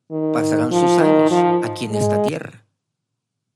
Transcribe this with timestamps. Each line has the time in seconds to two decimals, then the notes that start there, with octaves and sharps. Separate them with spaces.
0.11 D#3
0.71 F3
1.01 D#3
1.31 F3
1.91 G#3